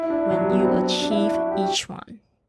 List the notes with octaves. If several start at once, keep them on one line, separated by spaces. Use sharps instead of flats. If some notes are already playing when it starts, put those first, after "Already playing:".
Already playing: E4
D4
F#3
G3
B3
C4
D4
D4
E4
F#4
G4